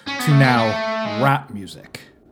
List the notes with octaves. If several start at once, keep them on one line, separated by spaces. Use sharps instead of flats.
C#4
B3
A3
A#3
A3
G#3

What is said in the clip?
to now rap music.